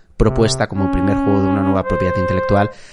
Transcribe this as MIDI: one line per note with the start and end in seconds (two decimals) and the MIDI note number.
0.24 0.60 48
0.75 1.77 61
1.84 2.70 72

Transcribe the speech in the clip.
propuesta como primer juego de una nueva propiedad intelectual,